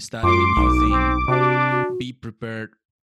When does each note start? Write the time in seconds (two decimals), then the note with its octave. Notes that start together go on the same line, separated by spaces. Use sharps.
0.23 F#2 F4 C6 D6
0.57 B1 D#4
0.90 C4
1.28 C3 D4 F#4
1.71 F#4